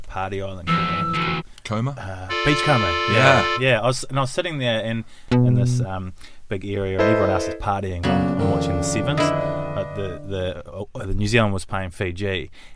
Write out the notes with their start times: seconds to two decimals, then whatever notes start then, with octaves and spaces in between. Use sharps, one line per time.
0.68 E2 E3 F3 E6
1.13 D2 B2
2.29 F4 A4 D5
5.32 B2
6.99 E4 A4 B4 C5 D#5
8.03 B1 C#3 A#3 D4 F#4
8.39 F2 D#3 A#4
9.17 D3 E4 B4 D#5